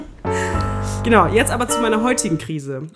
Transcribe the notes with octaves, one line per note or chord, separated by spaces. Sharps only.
F#2 A4
G1 E6
D4 A#4 A#5 E6 F#7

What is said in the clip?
genau, jetzt aber zu meiner heutigen Krise.